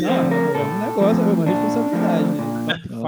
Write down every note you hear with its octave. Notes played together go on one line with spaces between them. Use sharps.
F3 A3 C4 C5
A#4
A#2 A4
F3 A3 C4
A#2 D4
F3 A3 C4
A#2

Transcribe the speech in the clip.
Não, é, é, um negócio, é uma responsabilidade, né? Top